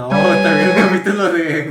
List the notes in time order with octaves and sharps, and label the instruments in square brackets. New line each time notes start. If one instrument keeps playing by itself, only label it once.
[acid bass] G3 [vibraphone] B4 C#5 [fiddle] G#5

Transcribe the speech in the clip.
No, también el capítulo de.